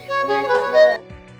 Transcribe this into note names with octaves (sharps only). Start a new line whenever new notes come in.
C#5
G#4
C#5
B4
C#5
D#5